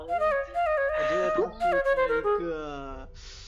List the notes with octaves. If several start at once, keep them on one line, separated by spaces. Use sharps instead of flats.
F5
D#5
C#5
F5
D#5
C#5
D#5
F5
C#5
C#5
C5
A#4
G#4